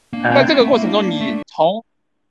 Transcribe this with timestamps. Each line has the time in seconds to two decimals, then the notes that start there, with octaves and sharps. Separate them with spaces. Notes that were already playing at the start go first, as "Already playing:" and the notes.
0.13 A#3 D4
0.31 C4
0.48 C4 E4
0.61 A3
0.73 A#3
0.85 D4
1.20 A3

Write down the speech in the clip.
在这个过程中，你从，